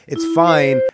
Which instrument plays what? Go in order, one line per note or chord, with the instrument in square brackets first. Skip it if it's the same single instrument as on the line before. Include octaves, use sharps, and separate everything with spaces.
[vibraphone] E4
C5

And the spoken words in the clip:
It's fine.